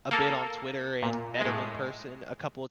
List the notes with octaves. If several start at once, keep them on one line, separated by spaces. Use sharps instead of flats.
A#3 A4
A#2
A2 G#3